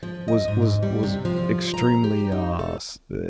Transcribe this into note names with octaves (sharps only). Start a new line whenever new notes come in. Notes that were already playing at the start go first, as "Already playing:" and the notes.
F3
D#5
G#2
G3
C3
F3
A#5
G4
D#4
A4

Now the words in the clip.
was was was extremely uh,